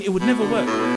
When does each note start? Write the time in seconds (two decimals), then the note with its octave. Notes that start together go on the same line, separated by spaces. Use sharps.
0.20 B2
0.40 D3
0.53 B2
0.67 A2
0.80 B2